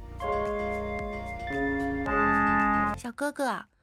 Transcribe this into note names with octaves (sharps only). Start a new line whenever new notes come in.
G#3 C#5 F5 C6
C#3 A6
G#3 C#4 G#4 A5